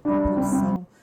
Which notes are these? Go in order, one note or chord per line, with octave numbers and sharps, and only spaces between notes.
C2 C3 G3 D4
C2 C3 G3 C4
C4